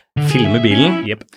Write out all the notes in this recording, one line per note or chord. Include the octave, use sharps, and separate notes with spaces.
D3
G#4
E5
C#4
E4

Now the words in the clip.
filmer bilen yep.